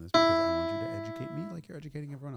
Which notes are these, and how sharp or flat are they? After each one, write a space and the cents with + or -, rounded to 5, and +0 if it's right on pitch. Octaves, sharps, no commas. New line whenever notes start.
E4 +5